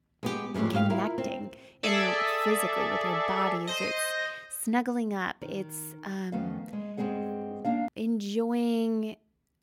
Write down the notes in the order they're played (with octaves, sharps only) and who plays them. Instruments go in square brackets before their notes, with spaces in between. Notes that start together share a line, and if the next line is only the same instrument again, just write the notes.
[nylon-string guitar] G#3 B3 G4
F2 A2 C#3 G3 G#3
G#2 G4 F5
E4 F4 A#4
C4
[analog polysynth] G#4 A4 D5 E5
C5 D#5
[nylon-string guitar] D#3
F2 D#3 A3 B3 C#4 F5
G#3
G2 F3 G#3 C4 G#4 F#5
A#3 D4 F5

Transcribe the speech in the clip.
connecting in your physically with your bodies it's snuggling up it's um, enjoying